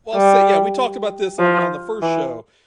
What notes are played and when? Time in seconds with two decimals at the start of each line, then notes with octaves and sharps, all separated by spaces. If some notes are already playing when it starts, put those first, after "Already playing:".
0.15 G3
1.39 F3
2.02 E3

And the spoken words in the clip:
Well, I'll say, yeah, we talked about this on, on the first show.